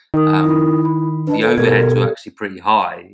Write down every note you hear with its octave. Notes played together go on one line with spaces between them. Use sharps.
D#3 D#4 A#4 D#6
E4
B5
D4 B4 D#5
A4
B2 G4 A4 A#4 G#6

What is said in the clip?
um, the overheads were actually pretty high.